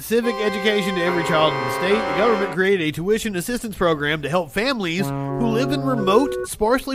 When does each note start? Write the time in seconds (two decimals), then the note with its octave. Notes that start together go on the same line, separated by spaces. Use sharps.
0.23 G4 C5 C6
1.06 A2 C#3
1.89 F#2 F#3 G3
4.98 C#3
5.28 F#4
5.98 F#4 B4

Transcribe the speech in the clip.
civic education to every child in the state. The government created a tuition assistance program to help families who live in remote, sparsely